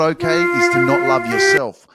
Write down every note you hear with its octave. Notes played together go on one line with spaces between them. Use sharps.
F4
F4
G4